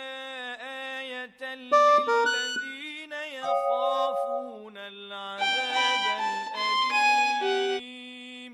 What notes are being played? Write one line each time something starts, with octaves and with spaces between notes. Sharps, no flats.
D5
A#4
F#6
C#5 F5 G5 D#6
G5
G5 B5
A5
C6
G#5 D#7
G4 F#5